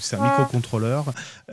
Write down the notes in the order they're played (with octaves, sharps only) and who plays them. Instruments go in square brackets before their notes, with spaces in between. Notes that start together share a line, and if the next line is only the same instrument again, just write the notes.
[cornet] C#4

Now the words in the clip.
C'est un microcontrôleur